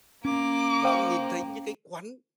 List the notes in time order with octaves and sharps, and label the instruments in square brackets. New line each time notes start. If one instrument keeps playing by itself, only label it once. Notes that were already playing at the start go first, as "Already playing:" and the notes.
[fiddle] A#3 [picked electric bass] C#4 [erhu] D6
[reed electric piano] C5 F5 G5